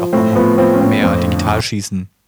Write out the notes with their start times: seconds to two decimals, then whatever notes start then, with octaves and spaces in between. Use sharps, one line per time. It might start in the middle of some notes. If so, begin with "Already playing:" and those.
Already playing: F3
0.13 A2 C4
0.35 F3 B3
0.58 F3 C4
0.74 C#4
0.80 A2 C4
1.03 F2 C4
1.26 D3